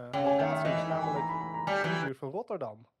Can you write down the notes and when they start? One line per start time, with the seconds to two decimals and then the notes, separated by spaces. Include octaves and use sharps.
0.13 C#3 G5
0.26 G#5
0.39 D#3 G5
0.52 E5
0.65 E3 D#5
0.78 D#5
0.90 G5
1.03 G#5
1.16 A#5
1.29 B5
1.41 B5
1.54 A#5
1.67 G3 G#5
1.84 E3